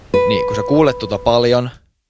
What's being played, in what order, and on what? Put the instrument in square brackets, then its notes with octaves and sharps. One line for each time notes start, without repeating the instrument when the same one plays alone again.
[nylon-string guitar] B4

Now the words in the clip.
niin kun sä kuulet tota paljon,